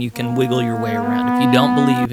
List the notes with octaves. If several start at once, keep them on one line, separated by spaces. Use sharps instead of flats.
A#3
B3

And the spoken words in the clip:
you can wiggle your way around. If you don't believe